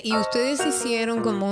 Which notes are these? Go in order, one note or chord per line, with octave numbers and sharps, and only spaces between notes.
C5 D#5 A5 C#6 E6 F6
A#3 F#4 G6 F7
A#3
A#2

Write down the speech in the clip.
¿y ustedes hicieron como